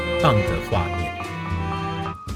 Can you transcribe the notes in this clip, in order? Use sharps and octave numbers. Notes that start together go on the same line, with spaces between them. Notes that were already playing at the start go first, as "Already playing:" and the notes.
Already playing: A#2 F3 C5
F#4
F4
G2 E3 F#4
G4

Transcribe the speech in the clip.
棒的画面。